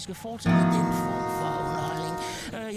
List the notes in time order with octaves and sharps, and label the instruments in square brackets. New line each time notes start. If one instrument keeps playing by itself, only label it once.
[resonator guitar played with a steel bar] A2 D#3 [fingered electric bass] F3 B3 [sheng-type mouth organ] D#4 F#4 F5